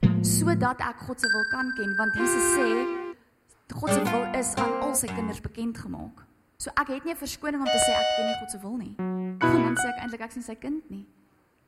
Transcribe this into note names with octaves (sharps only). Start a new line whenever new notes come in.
A2 F3 G#3 A#3
G6
F4 G4
G3 G#3 D4
B3 F4
A#3 C4
F#2
D#5 F#5
F#3
B2 E4 B5 F#6 C#7
F#5 F#6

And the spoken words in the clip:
sodat ek God se wil kan ken want Jesus sê God se wil is aan al sy kinders bekend gemaak. So ek het nie 'n verskoning om te sê ek ken nie God se wil nie. Want dan sê ek eintlik ek sien sy kind nie.